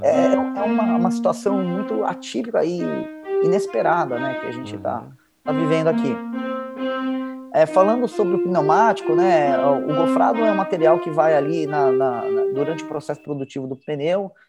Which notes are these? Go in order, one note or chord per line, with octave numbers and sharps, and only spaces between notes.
C4
A#3
C4
D#4
G4
F4
D#4
C4
A#3
C4
C4
D#4
F4
G4
F4
C4
C4
D#4
F4
G4
G4
G4
D#4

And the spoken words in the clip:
É, é, é uma, uma situação muito atípica e inesperada, né, que a gente está uhum. tá vivendo aqui. É, falando sobre o pneumático, né, o gofrado é um material que vai ali na, na, na durante o processo produtivo do pneu,